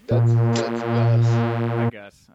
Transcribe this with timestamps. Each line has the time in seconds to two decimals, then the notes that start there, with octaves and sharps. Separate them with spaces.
0.11 A#2